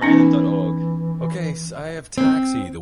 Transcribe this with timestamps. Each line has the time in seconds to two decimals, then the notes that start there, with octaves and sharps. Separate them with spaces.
0.02 E3 B3 C#4 D#4
2.18 C4